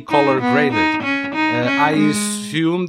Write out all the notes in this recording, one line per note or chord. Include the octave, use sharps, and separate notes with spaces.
D#4
B3
D#4
C#4
D#4
C#4
G#3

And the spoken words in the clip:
color graded. Uh, I assume